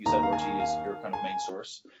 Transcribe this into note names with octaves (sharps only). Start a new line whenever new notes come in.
D#2 D#3 A#3 D#4 A#5
F5
G#5
F5
G#5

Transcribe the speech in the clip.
you said, RT is your kind of main source.